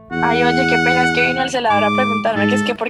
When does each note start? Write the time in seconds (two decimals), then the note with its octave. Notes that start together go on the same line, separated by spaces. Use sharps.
0.12 E2 F#5
1.70 G#2 D6
2.36 G#2 A4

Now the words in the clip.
ay, oye, qué pena, es que vino el celador a preguntarme que es que por